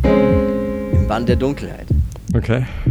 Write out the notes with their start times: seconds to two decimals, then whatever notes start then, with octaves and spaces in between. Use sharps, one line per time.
0.04 G#3 C4 C#4 G#4